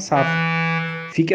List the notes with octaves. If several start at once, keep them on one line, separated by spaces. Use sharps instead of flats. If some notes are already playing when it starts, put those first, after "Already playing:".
E3